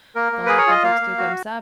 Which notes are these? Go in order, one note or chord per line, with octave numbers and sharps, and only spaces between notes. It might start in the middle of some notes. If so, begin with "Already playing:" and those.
A#3 A#4
A#3
G#4 B4
C#5
F4 D#5
A#3 F5
A#3
F#4